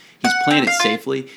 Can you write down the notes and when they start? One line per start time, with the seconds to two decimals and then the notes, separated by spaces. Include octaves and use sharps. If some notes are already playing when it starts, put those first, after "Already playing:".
0.24 F#5
0.51 C4
0.67 F5
0.80 F4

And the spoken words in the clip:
he's playing it safely.